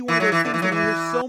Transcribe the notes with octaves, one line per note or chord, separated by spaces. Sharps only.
E3
F#3
E3
D3
E3
F#3
E3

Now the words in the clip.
one of those things that we hear so